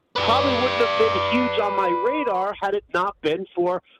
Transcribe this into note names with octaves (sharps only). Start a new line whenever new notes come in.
B4 D5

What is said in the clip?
probably wouldn't have been huge on my radar had it not been for,